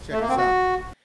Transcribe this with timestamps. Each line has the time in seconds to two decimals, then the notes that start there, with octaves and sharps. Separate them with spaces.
0.12 A3
0.20 A#3
0.29 C4
0.37 F#4